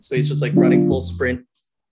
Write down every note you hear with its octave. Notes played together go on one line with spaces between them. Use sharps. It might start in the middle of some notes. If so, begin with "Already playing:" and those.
D3
F#3 B3 D4 F4
F2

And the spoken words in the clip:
so he's just like running full sprint.